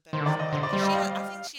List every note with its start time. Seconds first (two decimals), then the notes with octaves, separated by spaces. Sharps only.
0.13 D#3 C5
0.20 D3
0.26 D#3 D5
0.39 D#5
0.53 D3 C5
0.63 D5
0.73 G3 C5
0.83 D#5
0.93 F5